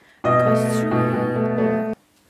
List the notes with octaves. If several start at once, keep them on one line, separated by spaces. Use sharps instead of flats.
B2 D#5
A3
A3
B2
B2
A3
A3